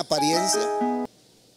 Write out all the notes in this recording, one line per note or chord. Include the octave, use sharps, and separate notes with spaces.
G#5
D#4 E5
G#4 G6
B3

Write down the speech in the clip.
apariencia.